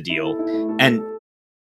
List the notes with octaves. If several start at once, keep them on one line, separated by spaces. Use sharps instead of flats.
E4
A4
E4
A3
A4
A4
A4